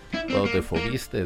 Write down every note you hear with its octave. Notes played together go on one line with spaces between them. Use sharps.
E4
C4
A#3
A#3